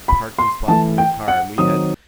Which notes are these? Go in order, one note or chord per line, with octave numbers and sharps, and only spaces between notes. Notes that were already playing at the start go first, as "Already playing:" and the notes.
B5
C6
E3 A3 E4 A5
G5
F#5
D#3 F#3 C4 D#4 D#6